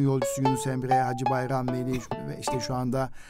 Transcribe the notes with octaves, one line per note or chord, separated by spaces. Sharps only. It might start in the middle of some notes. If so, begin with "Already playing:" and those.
C#5
A4
G5
G#5
E3
A3
D4